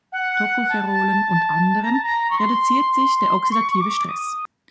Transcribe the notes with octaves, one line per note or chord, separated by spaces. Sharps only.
F#5
A5
A#5
A5
A#5
C#6
C6
C6
C#6
C#6
D6
D6
D#6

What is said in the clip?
Tocopherolen und anderen, reduziert sich der oxidative Stress.